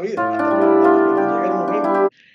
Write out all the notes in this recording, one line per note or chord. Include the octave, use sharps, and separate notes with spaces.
A2 F4
D4
G3
E4
B3 F4
G3 G4
E3
D4
G3 E4
G4